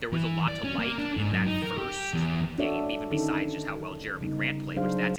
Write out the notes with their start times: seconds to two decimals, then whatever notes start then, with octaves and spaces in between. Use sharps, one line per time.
0.13 E3
0.48 D5
0.64 C#4
0.79 A#3
0.98 D4
1.17 G#2
1.33 F#2
1.46 D#4
1.62 A#4
1.78 G4
2.14 E2
2.58 D4 F#4 A4 C#5 D5 E5
3.11 D3 D#3 C#4 D#4 A4
4.21 C#3 G3 B3 D#4
4.76 F#3 D4 G#4 C5 F5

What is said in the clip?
there was a lot to like in that first game, even besides just how well Jerami Grant played, which that's